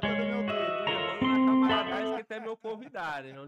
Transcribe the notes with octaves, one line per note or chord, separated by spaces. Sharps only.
G#3 C#5
F#4 D#5 E5
F4 A4 A#4 C#5 A#5
C4 C6
A4 E5 B5 D#6 G6
A4 E5